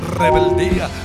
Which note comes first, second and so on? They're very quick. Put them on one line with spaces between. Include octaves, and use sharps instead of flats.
A#5 D#5 F#4 G5 F4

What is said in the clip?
rebeldía,